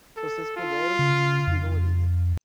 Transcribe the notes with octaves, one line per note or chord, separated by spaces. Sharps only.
A4
F4
C#3
F2